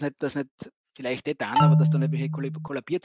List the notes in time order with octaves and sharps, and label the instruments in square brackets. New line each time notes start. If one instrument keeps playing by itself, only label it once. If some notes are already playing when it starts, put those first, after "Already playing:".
[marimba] D#3 A5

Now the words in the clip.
nicht, dass nicht vielleicht nicht dann, aber dass da nicht welche kollabiert